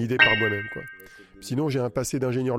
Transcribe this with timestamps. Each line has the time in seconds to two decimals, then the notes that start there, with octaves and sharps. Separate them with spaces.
0.19 G6 A#6 C7 C#7 E7 F7